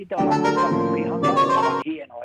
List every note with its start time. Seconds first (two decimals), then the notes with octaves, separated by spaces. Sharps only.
0.17 D3 F#3 A3 D4 G4
0.31 A4
0.44 A#4
0.57 C5
0.70 A2 F3 A#3 C#4
1.23 C#3 F#3 B3 D#4 D5
1.36 C#5
1.49 C5
1.56 A4
1.62 A#4